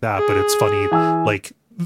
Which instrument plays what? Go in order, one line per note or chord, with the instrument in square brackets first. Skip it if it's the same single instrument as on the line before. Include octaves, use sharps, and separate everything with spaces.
[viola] G#4
[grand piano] E3 G#5 E6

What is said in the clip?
that but it's funny like